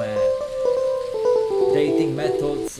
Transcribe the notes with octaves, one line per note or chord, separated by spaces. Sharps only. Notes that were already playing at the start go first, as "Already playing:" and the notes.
Already playing: C5 D5
C5
D5
B4
C5
A4
B4
A4
G4
F#4
G4
E4
F#4